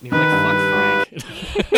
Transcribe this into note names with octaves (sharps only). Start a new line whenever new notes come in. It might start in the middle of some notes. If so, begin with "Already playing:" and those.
D#3 B4
G2
G3
G#1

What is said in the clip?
And he's like, "Fuck Frank,"